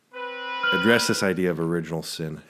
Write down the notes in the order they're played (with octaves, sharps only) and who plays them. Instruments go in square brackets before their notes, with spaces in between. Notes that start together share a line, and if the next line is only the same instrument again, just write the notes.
[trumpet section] C4 B4
[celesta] F6 F#7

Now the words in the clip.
address this idea of original sin.